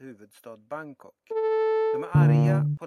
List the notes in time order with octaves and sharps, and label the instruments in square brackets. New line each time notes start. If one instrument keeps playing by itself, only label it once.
[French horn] A4
[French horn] A#2 [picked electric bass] D3